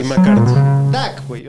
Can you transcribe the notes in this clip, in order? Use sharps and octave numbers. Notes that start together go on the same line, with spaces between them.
F#3
G#3
A#2
B2
C#3